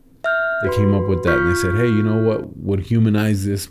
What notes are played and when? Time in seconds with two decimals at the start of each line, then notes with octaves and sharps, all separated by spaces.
0.24 E5 F6 G6
0.64 F#4 B4 C6
1.27 F4 C#6 F6 G6 B6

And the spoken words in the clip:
They came up with that and they said, "Hey, you know what would humanize this